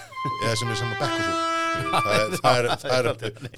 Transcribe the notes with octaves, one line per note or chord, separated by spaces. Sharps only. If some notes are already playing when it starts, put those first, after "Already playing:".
C6
G4
E4
D6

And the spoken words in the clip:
eða sem er saman bekk og þú. Það er, er, er,